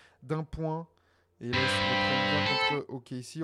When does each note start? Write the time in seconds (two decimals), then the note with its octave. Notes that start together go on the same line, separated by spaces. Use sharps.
1.53 G2 C4 B5
2.47 A4